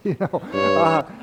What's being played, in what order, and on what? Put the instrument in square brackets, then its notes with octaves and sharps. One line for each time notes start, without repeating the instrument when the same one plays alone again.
[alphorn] G2 [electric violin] C#5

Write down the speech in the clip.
You know, uh,